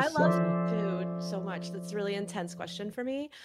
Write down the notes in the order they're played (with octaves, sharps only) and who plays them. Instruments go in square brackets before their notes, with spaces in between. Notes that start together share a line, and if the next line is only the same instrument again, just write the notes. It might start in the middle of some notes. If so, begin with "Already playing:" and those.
[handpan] F3 C#4 A4 C5 D5 E5